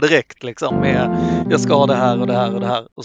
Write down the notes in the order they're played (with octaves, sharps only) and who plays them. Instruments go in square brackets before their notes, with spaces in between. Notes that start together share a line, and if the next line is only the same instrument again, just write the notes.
[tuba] G1 [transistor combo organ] F3 A3 F4
[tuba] E2
[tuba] B2 [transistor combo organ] G3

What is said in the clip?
direkt liksom med jag ska ha det här och det här och det här och